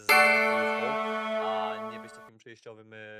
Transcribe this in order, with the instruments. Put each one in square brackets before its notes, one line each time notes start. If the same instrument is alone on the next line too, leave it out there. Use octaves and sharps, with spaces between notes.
[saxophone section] A3 [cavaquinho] A4 [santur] D5 F#5 C#6 [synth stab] C7 D7